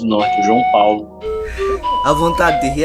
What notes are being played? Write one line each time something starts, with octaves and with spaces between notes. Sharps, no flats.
F#5
A4
G4
B5
F5